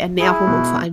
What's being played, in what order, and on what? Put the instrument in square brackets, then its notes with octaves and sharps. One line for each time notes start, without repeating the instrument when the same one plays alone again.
[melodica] E4 [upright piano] G#4
[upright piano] B2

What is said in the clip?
Ernährung und vor allen